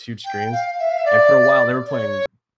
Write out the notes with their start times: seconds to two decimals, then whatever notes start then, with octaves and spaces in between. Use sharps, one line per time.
0.24 G5
0.52 F5
0.79 E5
0.89 F5
0.97 E5
1.05 D5
1.87 D5
1.91 C#5